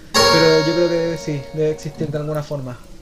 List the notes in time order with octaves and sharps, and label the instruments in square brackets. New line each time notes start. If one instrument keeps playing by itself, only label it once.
[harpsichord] A#4 C#5 A#5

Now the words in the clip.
pero yo creo que sí, debe existir de alguna forma.